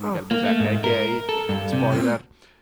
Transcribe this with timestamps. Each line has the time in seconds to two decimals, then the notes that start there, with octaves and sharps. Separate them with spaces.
0.31 A#3
0.45 A3
0.60 G#2
0.84 A#4
1.29 A4
1.49 G2
1.72 C3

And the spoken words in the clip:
Miguel Ah. Bosè è gay, spoiler.